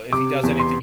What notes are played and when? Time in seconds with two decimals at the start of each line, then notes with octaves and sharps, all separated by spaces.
0.13 C3 D6
0.43 E2
0.59 C6